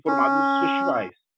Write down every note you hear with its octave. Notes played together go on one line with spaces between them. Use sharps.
C#4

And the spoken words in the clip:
formados os festivais,